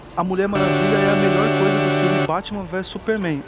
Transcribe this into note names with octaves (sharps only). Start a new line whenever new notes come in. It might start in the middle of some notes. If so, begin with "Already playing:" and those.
D3 D4 F#4 G4 C#5 E5